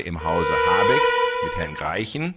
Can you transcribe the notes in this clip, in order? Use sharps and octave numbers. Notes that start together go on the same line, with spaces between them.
A#4 B4